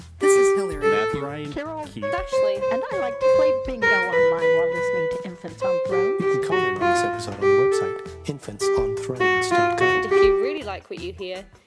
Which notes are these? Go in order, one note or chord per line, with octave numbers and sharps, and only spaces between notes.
G4
A4
C#5
C5
C5
C#5
C5
A#4
B4
B4
B4
C5
G4
G4
F#4
F4
G4
A4
G4
F#4
F4
F#4
G4